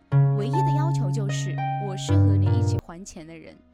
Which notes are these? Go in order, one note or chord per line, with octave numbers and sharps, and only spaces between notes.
C#3
A5
D#5
G5
G2
A#2